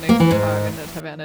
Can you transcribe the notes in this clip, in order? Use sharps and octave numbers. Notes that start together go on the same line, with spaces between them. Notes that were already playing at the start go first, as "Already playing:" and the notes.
A#3
E3
G#2